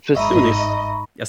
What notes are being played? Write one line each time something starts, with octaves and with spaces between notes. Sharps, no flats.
G1 G#2 D#5 E5 A#5 B5 C#6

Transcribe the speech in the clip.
precis. jag